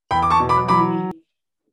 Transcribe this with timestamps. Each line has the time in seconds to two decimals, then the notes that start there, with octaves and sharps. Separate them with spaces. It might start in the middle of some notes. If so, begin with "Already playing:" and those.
0.11 E2 G5 B5
0.22 D6
0.30 A5 C#6
0.40 B2
0.49 B5 D6
0.68 F#3 B5 D6